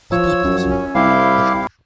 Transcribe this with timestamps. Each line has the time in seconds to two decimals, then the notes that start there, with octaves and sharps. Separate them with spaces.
0.12 F3 C#5 E6
0.44 F#2
0.70 C#4
0.95 C2 E4 G4 F5